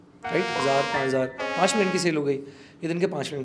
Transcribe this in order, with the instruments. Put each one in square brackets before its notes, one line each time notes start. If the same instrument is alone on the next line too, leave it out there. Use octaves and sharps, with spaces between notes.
[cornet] A#3 [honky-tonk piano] F#5
[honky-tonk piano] B4 C6
A#5 A6 B6
[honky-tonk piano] C4 G#4 D#5 [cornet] C#4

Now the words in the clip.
राइट हज़ार पाँच हज़ार पाँच मिलियन की सेल हो गई। ये दिन के पाँच मिलियन